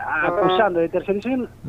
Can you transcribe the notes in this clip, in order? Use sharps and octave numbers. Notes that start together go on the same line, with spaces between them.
F3
G#3
F#3